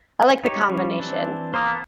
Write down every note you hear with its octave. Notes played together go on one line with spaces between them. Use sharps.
D#4 G4 C#5
F3 G3 C#4
E3 C4 D4
A#3 C5 D#6 F6
B3 A5